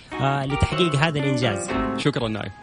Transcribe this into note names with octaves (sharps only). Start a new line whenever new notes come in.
D#4 F#4 G#5
G4 A#4
D#3 F#4 C5 C#5 E5 F#5
D4
F3 G3
C2 G#2 C3 A3 F#4 C5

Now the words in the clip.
لتحقيق هذا الإنجاز. شكرا نايف.